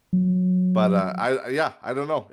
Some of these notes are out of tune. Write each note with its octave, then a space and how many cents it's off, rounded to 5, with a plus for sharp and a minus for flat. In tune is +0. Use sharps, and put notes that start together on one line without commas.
F#3 -20